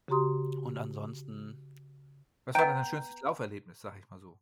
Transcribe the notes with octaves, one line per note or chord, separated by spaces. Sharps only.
C#3 F#4 G4 A#5 C6 D#6
B3 G5 A#5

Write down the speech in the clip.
Und ansonsten, Was war denn dein schönstes Lauferlebnis, sag ich mal so?